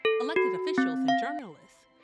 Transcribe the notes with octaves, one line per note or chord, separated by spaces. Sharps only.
A4
F#4
C4
F5